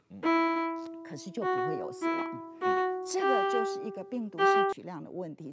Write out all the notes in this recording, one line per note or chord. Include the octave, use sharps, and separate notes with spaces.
E4
F#4
E4
F#4
G4
G4